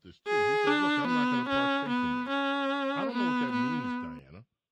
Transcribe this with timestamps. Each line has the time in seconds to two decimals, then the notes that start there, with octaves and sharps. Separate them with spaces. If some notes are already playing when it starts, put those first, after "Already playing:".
0.27 G#4
0.67 D4
1.08 B3
1.49 C#4
1.89 B3
2.30 C#4
3.12 B3
3.52 B3